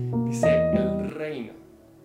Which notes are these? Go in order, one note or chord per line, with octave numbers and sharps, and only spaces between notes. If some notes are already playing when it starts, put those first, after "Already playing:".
Already playing: B2
A#3
E2 D#5
G3